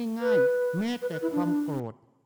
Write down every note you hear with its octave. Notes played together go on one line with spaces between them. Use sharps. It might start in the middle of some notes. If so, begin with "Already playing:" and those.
B4
B4
B4
E4
D4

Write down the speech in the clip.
ง่ายๆ แม้แต่ความโกรธ